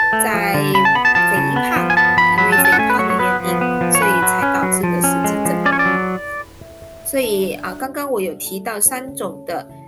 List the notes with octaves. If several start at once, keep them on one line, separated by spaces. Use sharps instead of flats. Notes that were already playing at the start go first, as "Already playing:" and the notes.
Already playing: A5
A3
F3
D3
C#3 B5
A5
B3 B5
A5
F3 A5
C#3
B3
F3
G#5
B3 A5
F3 B5
F#3 B5
A5
C#4
A5
F#5
A3 G#5
B4
F#3 C#5
C#5
B3 B4
F3
B3
F3
C#5
C#4 B4
F#3
C#4
F#3
F3
C#4
G#3
F3
C#4 D5
C#5
D5
F#3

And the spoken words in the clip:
在肥胖啊，因为肥胖的原因，所以才导致了失智症。所以啊，刚刚我有提到三种的